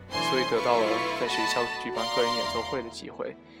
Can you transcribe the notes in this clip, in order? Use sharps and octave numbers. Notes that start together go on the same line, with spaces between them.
E3 C5 G#5 C6
E4 F4 B4 C#6
F#4 D#5 A5 B5
D5 F5 A#5 C6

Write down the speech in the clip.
所以得到了在学校举办个人演奏会的机会。